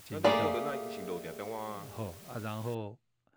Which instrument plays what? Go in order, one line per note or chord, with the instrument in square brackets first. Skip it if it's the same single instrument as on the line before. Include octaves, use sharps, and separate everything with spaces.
[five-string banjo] G3 A3 A#3 G#4 D5